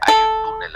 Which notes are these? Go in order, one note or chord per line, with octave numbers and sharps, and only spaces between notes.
A4